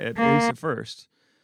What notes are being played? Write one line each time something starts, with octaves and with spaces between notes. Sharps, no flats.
A#3